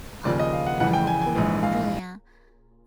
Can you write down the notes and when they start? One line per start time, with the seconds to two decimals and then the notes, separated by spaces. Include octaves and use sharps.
0.25 D#2 C#3 F3 D5
0.39 D#5
0.53 F5
0.66 F#5
0.80 F2 C#3 E3 F#5
0.93 G5
1.07 G#5
1.21 G#5
1.35 A#1 G#2 E3
1.63 F5